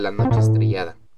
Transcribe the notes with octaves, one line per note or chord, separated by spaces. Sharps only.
A#2
C4
A#2
A2